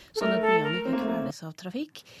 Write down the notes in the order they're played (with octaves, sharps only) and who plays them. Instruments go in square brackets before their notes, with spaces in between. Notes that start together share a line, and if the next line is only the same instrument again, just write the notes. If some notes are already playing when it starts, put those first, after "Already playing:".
[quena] A4
[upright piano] A3 [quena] A#4
[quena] A4
A#4
[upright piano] C4
A#3
A3
A#3